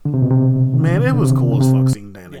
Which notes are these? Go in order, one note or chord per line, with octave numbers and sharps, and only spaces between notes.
D3
C3
B2
C3
D#3
D3
D3
C3
D3
C3